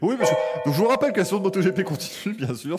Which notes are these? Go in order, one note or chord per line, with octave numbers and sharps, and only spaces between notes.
B4 C5 D#5 E5 A5